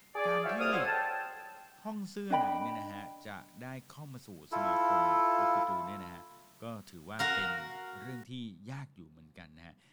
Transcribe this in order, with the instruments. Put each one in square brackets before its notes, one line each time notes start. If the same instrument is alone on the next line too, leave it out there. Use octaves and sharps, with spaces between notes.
[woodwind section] G#4 D5
E4 F#4 C5 C#5 E5 F5
C2 F2 G#4 D#6 F6
F2 D3 C#5 F#5 C6 E6
G5 A5
[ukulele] D4 D#5 G5 B5
[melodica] E4 F4 A4
[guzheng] F#4 A#4 F5